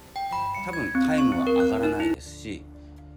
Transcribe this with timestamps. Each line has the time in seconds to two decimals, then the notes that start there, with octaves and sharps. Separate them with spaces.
0.16 G5
0.33 B5
0.55 C#7
0.73 G#6
0.95 C4
1.18 C#6
1.32 C4
1.47 A#4
1.60 F#6
1.83 D#4
2.00 E4